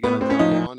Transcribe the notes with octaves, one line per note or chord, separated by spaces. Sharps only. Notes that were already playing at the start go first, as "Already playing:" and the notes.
A2 B3
A2 C4
C#4
F3 D#4